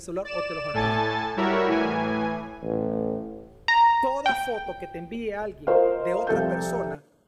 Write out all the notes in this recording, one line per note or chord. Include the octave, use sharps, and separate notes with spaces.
D5 E7
A2 A4 G#5 A5 A6
G3 E4 F#4 A#4 C#5 E5
A2 E3 G#5
A1
A#5
G5
F4 A#4 C5 D#5 F5
C2 F3 A4 E5 G6